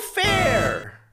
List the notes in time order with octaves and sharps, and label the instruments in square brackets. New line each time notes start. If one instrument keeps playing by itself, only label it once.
[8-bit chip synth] G1 A2 E5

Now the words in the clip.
fair,